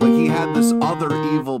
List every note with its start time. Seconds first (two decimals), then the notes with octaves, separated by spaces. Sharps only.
0.01 A#3 G4
0.28 D#3
0.55 A#3
0.82 D#3
1.10 D#3